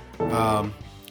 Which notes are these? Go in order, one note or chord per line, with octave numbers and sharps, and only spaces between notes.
E2 A4